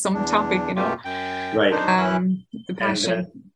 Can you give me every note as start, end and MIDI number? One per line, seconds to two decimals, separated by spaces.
0.14 0.71 40
0.14 0.71 62
0.76 0.94 42
0.76 0.94 47
0.76 0.94 57
0.76 0.94 65
0.76 0.94 67
1.05 1.57 42
1.05 1.57 79
1.71 1.94 62
1.71 1.94 63
1.71 1.94 72
1.98 2.17 42
1.98 2.17 52
1.98 2.17 61
1.98 2.17 64
1.98 2.17 90